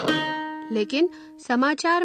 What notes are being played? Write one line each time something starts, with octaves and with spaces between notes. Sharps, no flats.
D#4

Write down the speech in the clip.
लेकिन समाचार